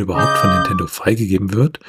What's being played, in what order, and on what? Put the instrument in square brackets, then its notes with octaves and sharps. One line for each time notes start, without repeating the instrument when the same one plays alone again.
[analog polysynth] C#3 G6 [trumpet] D#5 [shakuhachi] D6